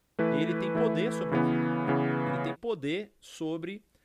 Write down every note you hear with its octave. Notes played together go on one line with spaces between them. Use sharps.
E3 A3 E4 B4
E3 A3 E4 B4
C#3 E3 B3
C#3 E3 B3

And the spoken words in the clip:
ele tem poder sobre a vida. Ele tem poder sobre